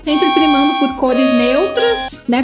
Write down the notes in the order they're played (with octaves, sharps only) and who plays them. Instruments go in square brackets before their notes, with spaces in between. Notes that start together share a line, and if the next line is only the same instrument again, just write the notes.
[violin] G5 C#6
C#5 D#5
C4 G#6